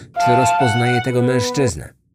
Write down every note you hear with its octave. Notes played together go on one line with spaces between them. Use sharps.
F5 A5
F#5
B3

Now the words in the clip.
czy rozpoznaje tego mężczyznę.